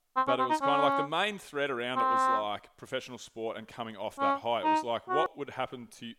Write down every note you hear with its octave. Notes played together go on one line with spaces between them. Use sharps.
C4
C#4
C4
D#4
C#4
C4
C#4
D#4
F#4